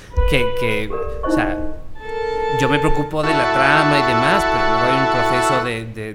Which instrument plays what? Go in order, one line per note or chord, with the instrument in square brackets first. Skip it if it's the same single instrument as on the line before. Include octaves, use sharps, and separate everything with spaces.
[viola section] B4
[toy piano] G4 A4 A#4 D5
D#4 E4 A#4 C5 D#5 C#6
[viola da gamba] A4 [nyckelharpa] A#4 A5
[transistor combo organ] E4 F#4 A4 C#6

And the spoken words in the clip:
que, que o sea, yo me preocupo de la trama y demás, pero luego hay un proceso de, de,